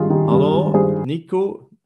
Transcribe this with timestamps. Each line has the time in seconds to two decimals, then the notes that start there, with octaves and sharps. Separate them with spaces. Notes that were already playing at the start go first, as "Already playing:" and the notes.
Already playing: G2 D#3 G3 F4 G#4
0.10 D#3 G3
0.32 G2
0.53 D#3 G3
0.74 G2 G#4 C5